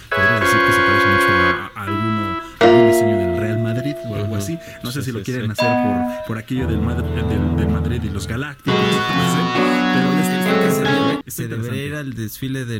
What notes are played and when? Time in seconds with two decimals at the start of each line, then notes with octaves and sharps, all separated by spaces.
0.11 G#4 B4 C#5 E5
0.41 C#4 F4 B4 C5 C#6
1.87 E4
2.61 A#3 F4 E5
5.59 B3 D#5 B5
6.57 E2 G#2 B2 D3
8.68 F#3 G#3 F#4 B4
9.10 F2 G#2
9.55 F#3 B3 D4 F#4
10.46 G#3 A3 C4
10.86 C#4 G#5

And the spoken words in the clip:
podrías decir que se parece mucho a, a alguno, a algún diseño del Real Madrid o algo así. No sé Sí, si lo quieren sí. hacer por, por aquello del, Madr- del, del Madrid y los Galácticos, o no sé. Pero Oye, es- el, está el que se, debe- se debería ir al desfile de